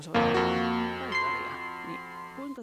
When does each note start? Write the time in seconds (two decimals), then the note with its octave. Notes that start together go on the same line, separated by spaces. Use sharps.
0.14 G1 F2 A#3
0.34 F2 F#4
1.12 C6 C7